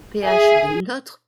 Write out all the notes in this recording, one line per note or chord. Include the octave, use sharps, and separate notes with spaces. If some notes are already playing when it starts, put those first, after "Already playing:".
G#4 E5